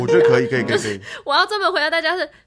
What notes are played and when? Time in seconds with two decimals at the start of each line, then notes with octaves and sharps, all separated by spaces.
0.08 F#2 A#4
0.55 C#3 G#3 B3